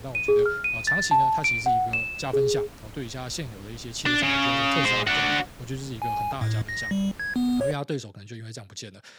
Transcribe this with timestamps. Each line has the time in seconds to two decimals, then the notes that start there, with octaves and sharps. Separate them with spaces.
0.15 D#7
0.28 G#4
0.46 F6
0.64 D#7
0.87 A6
1.11 A5
1.44 D7
1.66 F#5
1.93 E7
2.33 G#4
4.06 D4
4.22 C#3
4.84 G#3 C5
5.07 D4 F#4
6.02 G#5
6.41 A2
6.69 A#6
6.91 G3
7.20 G#6
7.36 B3
7.61 C#5